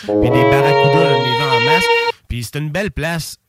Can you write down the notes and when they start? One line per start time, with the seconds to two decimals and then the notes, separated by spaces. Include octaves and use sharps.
0.08 G#2
0.22 B2
0.30 C#3 E4
0.61 A#4
0.93 A#4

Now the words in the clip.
Puis des barracudas, je n'ai vu en masse. Puis c'est une belle place.